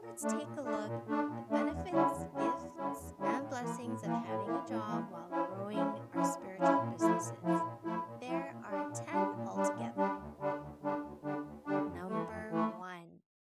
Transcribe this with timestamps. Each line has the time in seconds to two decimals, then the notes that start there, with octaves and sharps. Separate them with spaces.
0.01 A#2
0.23 A3 D4
0.43 A#2
0.65 A3 D4
0.85 A#2
1.07 A3 D4
1.28 A#2
1.50 A3 D4
1.71 E2
1.92 D3 G3 C#4 E4
2.13 E2
2.34 D3 G3 C#4 E4
2.56 E2
2.76 D3 G3 C#4 E4
2.98 E2
3.19 D3 G3 C#4 E4
3.40 A2
3.61 E3 A#3
3.83 A2
4.03 E3 A#3
4.25 A2
4.46 E3 A#3
4.67 A2
4.89 E3 A#3
5.09 A#2
5.30 F3 C#4 E4
5.52 A#2
5.73 F3 C#4 E4
5.94 A#2
6.15 F3 C#4 E4
6.36 A#2
6.57 F3 C#4 E4
6.79 A#2
7.00 F3 A3 E4
7.21 A#2
7.43 F3 A3 E4
7.63 A#2
7.84 F3 A3 E4
8.05 A#2
8.27 F3 A3 E4
8.48 A#2
8.69 G3 D4
8.91 A#2
9.12 G3 D4
9.33 A#2
9.54 G3 D4
9.75 A#2
9.97 G3 D4
10.18 D2
10.39 D3 G3 D4
10.59 D2
10.82 D3 G3 D4
11.02 D2
11.23 D3 G3 D4
11.44 D2
11.66 D3 G3 D4
11.87 F2
12.08 E3 A3
12.29 F2
12.51 E3 A3